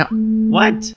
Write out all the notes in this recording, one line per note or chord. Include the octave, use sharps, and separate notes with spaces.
A3